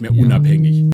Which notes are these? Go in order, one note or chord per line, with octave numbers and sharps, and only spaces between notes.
A#2
C3
D3
D#3